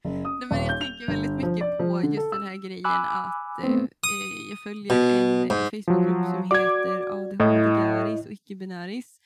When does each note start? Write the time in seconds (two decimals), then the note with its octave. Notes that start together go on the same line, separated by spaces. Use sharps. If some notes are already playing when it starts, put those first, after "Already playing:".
0.05 F#1
0.25 D#6
0.51 D#1
0.69 G6
0.81 F7
1.08 G1
1.43 F3
1.61 D5
1.79 F3
2.03 D3
2.17 A4
2.32 E6
2.84 G#5 B5 D6 E6 F#6
3.63 A3 B3 C4
4.04 D#6
4.90 B2
5.50 G#2
5.88 F3 F#3
6.51 F#4 D5 D6 G#6
7.40 A2 E4 D#5